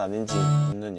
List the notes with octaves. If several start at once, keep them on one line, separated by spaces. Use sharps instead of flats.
D3 A3 E4 C#5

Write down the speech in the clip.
아닌지 묻는